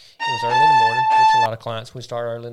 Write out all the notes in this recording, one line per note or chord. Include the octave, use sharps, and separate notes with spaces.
A#5
A5
A5